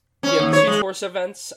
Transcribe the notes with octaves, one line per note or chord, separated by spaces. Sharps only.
C#4
D#2
C#5
G#3